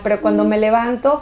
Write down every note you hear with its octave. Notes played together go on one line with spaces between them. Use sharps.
D#4